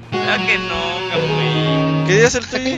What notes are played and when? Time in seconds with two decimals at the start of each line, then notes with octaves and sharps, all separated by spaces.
0.13 G#3 F#4
0.38 F#3
1.15 D#3 B4
1.28 G#4
1.41 F#4
1.53 D#4
1.66 C#4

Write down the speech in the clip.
Claro que no, Camuy. ¿Qué día es el tuyo?